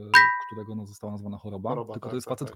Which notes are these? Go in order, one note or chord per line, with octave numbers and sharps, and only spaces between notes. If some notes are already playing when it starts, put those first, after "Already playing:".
B5 G6 A#6 B6